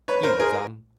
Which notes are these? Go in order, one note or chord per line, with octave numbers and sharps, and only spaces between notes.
B4 C#5
A#4 C5
G#4 A#4